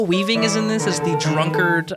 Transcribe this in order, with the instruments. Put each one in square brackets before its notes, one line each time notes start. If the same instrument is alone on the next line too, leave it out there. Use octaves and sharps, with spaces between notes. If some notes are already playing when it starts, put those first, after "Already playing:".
[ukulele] C#5
[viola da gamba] E3 [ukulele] D5
[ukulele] D5
C#5
B4
[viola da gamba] D3 [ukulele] A#4
[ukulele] A#4
A4
A#4
[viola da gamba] D#3 [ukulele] C5
[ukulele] B4
A4